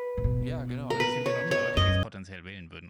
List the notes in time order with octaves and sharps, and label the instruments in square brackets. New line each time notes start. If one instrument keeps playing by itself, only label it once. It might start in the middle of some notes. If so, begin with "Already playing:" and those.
Already playing: [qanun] B4
[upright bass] A#2
B2
[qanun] A#4
B4
C#5
C#5
[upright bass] F#2 [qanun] D#5